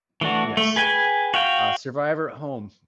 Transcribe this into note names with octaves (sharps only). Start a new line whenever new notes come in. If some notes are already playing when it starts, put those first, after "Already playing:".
E3 A3 D4 F#4
A3
G#4 B4 G5 G#5
F#4 F5 G5